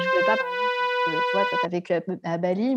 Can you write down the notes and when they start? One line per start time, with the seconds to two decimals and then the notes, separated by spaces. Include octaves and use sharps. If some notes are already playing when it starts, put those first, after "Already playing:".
Already playing: C5
0.38 B4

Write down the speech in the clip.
Je pouvais pas, par exemple, tu vois, toi, tu as vécu à, Bali.